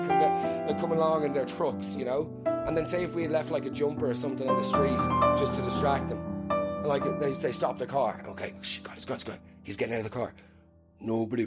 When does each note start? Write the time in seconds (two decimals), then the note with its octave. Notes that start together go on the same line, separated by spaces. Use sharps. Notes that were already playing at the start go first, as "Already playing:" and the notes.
Already playing: F3 F4 F5
0.09 G4 G5
0.18 D4
0.42 B3 E4 E5
0.68 G2
0.94 F3
1.19 D4
1.44 B3
1.70 G2
1.95 A3
2.20 B2
2.46 D4 E4 E5
2.71 B2
2.96 A3
3.22 B2
3.47 D4
3.72 B2
3.97 B2
4.22 D4
4.48 G3 C5 C6
4.73 E2 D5 D6
4.99 B2 D6
5.10 C6
5.22 D4 D5 D6
5.50 G3
5.75 E2
6.00 E3
6.25 G2
6.50 B3 D5 D6
6.76 G2
7.01 E3 D5 D6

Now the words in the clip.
conve- like, coming along in their trucks, you know? And then say if we had left, like, a jumper or something on the street just to distract them. And like they they stop the car. Okay, guys, guys, guys. He's getting out of the car. Nobody